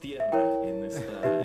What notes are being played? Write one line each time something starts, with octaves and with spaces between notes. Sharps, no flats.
E5
E4 A#4 C#5 G5
D#4 G4 B4 E5